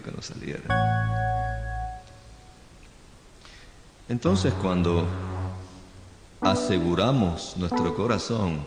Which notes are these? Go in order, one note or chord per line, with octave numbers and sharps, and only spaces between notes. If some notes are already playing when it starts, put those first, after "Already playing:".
A1 C#5 F#5 G#6
F#2
B3 D4 B4 E5
B3 A4 B4